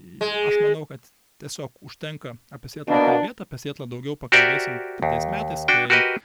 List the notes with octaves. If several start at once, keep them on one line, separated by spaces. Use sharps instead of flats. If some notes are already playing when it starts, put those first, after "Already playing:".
G#3
B2 A#3 D4 D5
F#4 G4 A#4 C5 D5 E5
D#2
D4 F#4 G5
F#4 G4 A#4 B4 D#5